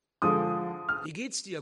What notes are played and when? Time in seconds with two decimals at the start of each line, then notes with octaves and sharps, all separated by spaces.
0.22 D3 F3 G#3 D#6
0.89 F6